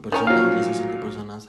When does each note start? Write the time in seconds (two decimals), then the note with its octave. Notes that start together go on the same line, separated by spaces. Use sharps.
0.12 D#3 C#4 A#4
0.27 A#2 F3 F#3 F5